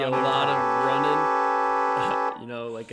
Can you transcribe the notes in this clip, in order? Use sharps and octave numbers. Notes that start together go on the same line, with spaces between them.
C#4 G4 A4 B4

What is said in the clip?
a lot clock. of running. you know, like